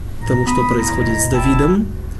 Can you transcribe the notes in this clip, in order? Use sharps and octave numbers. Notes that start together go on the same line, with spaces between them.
A2 A#5
B3 B5 D#6
A#2 E4 A#5
E2 D#5
E1 E4 G5 A5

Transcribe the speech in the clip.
тому, что происходит с Давидом,